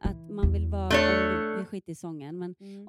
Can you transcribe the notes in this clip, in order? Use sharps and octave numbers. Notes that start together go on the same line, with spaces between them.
E3
E2
A3 D4 C#5